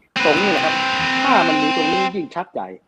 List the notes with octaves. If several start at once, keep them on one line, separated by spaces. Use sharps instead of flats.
C4 B4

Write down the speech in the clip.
ตรงนี้แหละครับถ้ามันมีตรงนี้ยิ่งชัดใหญ่